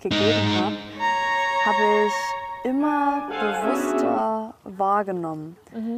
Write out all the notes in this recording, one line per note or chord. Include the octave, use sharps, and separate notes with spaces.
G#3 D#4
C#5 A#5
D4 G#5
A4 C5 F5 F#5 G#5
B3 C#4 D4 F#4 G#4 E5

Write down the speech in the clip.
gegeben habe, habe ich immer bewusster wahrgenommen.